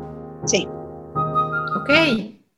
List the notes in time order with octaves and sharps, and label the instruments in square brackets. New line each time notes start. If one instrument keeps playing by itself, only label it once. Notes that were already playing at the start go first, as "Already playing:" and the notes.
Already playing: [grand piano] D#2 D#3 G#3 C4 F4
D#2 D#3 G#3 C4 F4
[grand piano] D#2 D#3 G#3 C4 F4 [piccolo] D#6
[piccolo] D#6
F6
F6
D#6
[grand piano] D#2 D#3 G#3 C4 F4 [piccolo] F6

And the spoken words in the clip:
Sí. Ok.